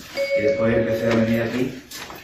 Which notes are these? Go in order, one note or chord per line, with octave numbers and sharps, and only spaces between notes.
C#5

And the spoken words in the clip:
y después empecé a venir aquí.